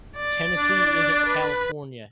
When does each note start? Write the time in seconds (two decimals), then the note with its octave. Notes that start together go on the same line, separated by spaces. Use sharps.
0.17 D5
0.57 D4
1.26 B4